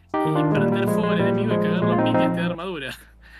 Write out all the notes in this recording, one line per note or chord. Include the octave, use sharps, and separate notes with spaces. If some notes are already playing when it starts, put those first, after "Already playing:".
D#4 G4
D#3
D4 F4
G#3
A#2 G3
G3
F3 G#3
G#3
A#2 G3
F3 G#3
A#2 G#3
F4
C4 D#4
F3 C4 D#4